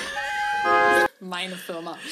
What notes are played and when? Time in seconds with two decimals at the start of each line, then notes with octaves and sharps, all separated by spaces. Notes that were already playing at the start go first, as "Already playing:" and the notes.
0.16 G#5 G6
0.65 F4 G#4 C5